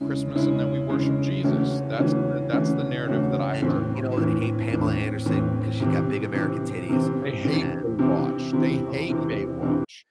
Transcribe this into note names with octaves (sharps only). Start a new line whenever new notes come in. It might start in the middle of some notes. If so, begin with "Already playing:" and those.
Already playing: C#3 G#3 C#4 E4
C#3 G#3 C#4 E4
C#3 G#3 C#4 E4
C#3 E3 A3 C#4 F#4
C#3 E3 A3 C#4 F#4
C#3 E3 A3 C#4 F#4
C#3 E3 A3 C#4 F#4
A2 E3 C4
A2 E3 C4
A2 E3 C4
A2 E3 C4
C3 E3 C4
C3 E3 C4
C3 E3 C4
C3 E3 C4
C3 E3 C4 E4
C3 E3 C4 E4
C3 E3 C4 E4
C3 E3 C4 E4